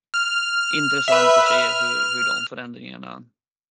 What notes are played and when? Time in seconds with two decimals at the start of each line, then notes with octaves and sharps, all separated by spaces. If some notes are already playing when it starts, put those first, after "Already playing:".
0.14 F6
1.08 B4 E5
1.46 F6